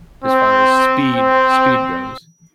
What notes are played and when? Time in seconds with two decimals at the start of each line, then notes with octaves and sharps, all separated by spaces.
0.24 C4
1.12 C4